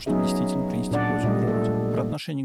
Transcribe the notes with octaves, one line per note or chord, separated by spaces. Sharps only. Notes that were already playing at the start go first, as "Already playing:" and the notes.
F#3 B3 C#4 D#4 G#4 E5
A#2 D4 D5 F#5
A#2 G3 A3 D#5
A4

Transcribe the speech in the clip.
чтобы действительно принести пользу природе. Про отношение